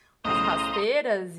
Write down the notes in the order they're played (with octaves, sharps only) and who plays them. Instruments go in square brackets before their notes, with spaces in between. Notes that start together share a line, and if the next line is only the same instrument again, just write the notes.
[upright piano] B1 A2 C#3 [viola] C5 D#5 [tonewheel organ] A#5 C6 D#6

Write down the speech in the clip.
umas rasteiras